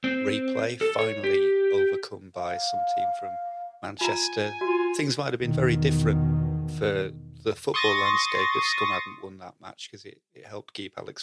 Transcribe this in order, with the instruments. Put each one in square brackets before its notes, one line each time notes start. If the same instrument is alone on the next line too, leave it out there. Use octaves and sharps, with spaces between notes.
[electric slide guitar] C4
A4
C#5
G4
[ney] F5
[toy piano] F4 A#5 [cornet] G#5
[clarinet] F4 [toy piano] F#4
[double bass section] E2 B2 D#3
[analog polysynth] C6 C#6 D#6 A6 A#6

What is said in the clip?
replay, finally overcome by some team from Manchester. Things might have been very different for the football landscape if Scum hadn't won that match because it, it helped keep Alex